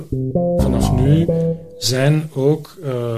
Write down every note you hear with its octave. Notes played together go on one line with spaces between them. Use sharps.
C3
F3
C2
G1
G2
E3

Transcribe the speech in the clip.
vanaf nu zijn ook